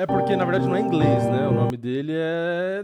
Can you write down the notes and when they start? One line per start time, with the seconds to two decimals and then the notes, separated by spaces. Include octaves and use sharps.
0.09 C3 A#3 D5 G5
0.55 C3 A#3
1.01 A#2 G3 A#3 D5 G5
1.46 A#2 G3 A#3